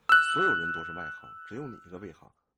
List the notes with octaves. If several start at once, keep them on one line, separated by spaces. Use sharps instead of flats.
E6 F#6